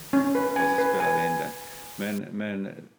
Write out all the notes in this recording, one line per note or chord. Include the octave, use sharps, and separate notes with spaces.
C#4
B4
G#5
B4
G#5